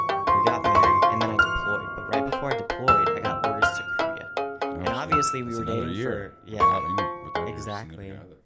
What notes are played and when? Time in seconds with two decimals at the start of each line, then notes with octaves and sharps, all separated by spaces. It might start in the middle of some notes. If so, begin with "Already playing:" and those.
Already playing: C#6
0.09 G3 G4
0.27 F3 F4 C6
0.47 E3 E4
0.64 F3 F4 C6
0.75 E4 C#6
0.83 F3 F4 C6
1.02 F3 F4
1.21 E3 E4
1.39 F6
2.13 C#3 C#4
2.32 C4
2.51 A#3
2.70 F3
2.88 G#3 E6
3.06 A#3
3.25 C4
3.44 C#3 C#4
3.62 F3 F4 F6
3.99 E3 E4
4.37 C#3 C#4
4.62 C#3 C#4
4.86 C4
5.12 E6
6.60 A#3 C#6
6.98 F3
7.35 G#3